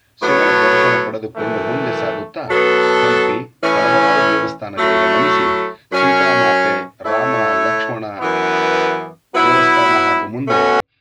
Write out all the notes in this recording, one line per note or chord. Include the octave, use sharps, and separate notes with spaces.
A2 F#3 B3 A4 C#5
F#2 E3 A3
B2 F#3 B3 A4
A2 E3 C#4
A2 F#3 A3
F#2 F#3 C#4
A3 E4 A4 C#5
F#2 E3 B3
F#3 B3 E4 B4
B2 A3 C#4 F#4